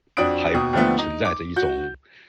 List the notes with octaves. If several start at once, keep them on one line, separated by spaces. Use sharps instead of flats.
F2 D4 F#4 D#6 D7
D#2 B2 D#6
D#2 D3 F3 A3 B3
D#4
D6
F#4 G6